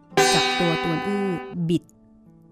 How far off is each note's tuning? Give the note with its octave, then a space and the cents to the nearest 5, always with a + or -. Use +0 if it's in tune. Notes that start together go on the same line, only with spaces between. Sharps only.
B3 +30 G4 -5